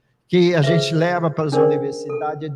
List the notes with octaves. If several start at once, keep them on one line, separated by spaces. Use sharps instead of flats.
G#4 B4 C5 E5
C#4 D4 G#4 A#4 C5 D5
A4